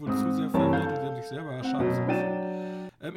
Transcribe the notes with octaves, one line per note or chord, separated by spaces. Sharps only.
G#2 C4 D#6
G2 E3 C4 A#4 C#5 A5
A4 F5 A5 G6
C4 F#5
F#2 B2
F#3 D4 G5 A6 D#7 E7